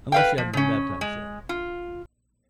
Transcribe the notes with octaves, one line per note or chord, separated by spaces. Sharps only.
B4 F5 G5
F3
C#3 C#4
G#3
F4